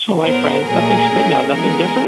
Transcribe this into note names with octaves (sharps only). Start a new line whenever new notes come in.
A2 F#3 B3 A#4 C5
A#2 F#3 A3 G#4 A#4
F#3 A3 C#4
E3 G#3 B3 G#4 A#4